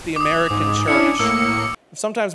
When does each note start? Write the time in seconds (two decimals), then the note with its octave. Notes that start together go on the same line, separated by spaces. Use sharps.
0.16 D6 D#6
0.51 G#2
0.88 C#4 D4 E4 C#7
1.20 A2 A#3 E6 C#7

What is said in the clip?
the American church, sometimes